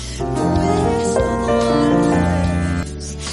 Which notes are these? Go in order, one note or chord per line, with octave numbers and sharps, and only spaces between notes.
C3 F4
D#4
F2
F4
G3
G#4
A#3 A#4
G3
C5
A#3
A#3 D5
D3
F3
F2